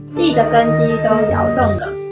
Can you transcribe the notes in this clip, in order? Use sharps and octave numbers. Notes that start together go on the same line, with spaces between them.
D4
D#3 D#5
A#3
F#2 D#5